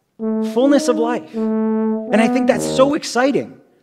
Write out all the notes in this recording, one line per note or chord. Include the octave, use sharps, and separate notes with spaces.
A3
D#4
A3
B3
D#2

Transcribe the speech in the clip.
Fullness of life. And I think that's so exciting.